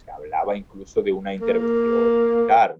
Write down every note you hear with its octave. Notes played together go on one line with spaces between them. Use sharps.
A#3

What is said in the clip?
hablaba incluso de una intervención militar,